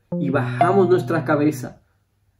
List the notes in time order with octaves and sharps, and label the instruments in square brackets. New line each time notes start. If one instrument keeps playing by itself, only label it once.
[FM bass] F3
B2
[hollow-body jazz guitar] F5